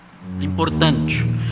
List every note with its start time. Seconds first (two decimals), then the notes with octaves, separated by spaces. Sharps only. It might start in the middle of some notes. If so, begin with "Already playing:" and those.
0.21 F#2
0.70 D#2
1.10 A#1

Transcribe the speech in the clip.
importante,